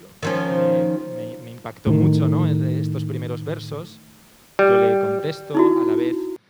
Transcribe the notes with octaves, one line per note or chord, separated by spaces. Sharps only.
D#3 F3 C#4
A2 D#3
G3
D#4 E4 F#4